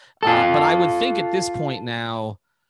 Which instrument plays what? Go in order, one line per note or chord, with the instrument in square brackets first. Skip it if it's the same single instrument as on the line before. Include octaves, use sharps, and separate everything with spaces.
[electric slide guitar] F4 A4